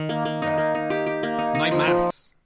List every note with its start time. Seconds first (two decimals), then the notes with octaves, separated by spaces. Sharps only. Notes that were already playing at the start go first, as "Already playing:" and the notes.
Already playing: D#3
0.09 A#3
0.25 A#3
0.42 D#4
0.58 A#3
0.75 D#4
0.90 G4
1.06 G4
1.23 A#3
1.38 D#4
1.55 D#4
1.71 F3
1.87 F3